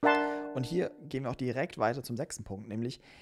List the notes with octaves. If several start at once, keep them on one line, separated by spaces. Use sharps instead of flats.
D4 A#4 E5 F#5 A5 C6